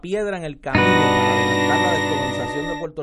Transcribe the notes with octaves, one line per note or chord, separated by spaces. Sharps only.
G2 B2 D4 D#4 F#4 B4 A#6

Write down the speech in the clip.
piedra en el camino para adelantar la descolonización de Puerto